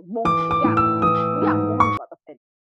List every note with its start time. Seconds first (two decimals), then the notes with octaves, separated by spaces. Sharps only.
0.25 E3 D6
0.51 D6
0.64 A2
0.77 E6
1.02 E3 D#6
1.42 G#2
1.80 C#6